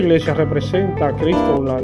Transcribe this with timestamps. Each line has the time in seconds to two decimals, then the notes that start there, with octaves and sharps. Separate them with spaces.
0.21 G#2 D3 B3
1.32 A#3 D4 E4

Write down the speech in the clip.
iglesia representa a Cristo